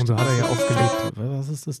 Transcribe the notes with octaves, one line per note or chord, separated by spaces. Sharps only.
F4
E4
C#4
C4
E4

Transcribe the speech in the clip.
und so hat er ja auch gelebt. Was ist das?